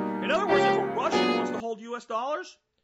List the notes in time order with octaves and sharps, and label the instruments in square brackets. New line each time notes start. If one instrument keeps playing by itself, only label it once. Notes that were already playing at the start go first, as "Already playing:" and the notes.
Already playing: [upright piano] B2 G3 A#3 D#4
[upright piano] C#2 C#3 F3 A#3 C#4 [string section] G4
[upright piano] A#2 F#3 B3 D4 F#4 [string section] G#4